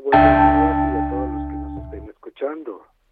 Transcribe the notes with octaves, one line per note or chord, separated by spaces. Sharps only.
C#2 D4 E5 G5 A5 A6